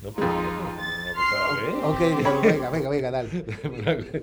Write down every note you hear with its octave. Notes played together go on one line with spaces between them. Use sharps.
F2 G#3 D#4 F4
A6
C6 F6 C7
C4 G4
C#5 B5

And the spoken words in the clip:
No, pero espérate, déjame ir una cosa a la vez. Ok, pero venga, venga, venga, dale.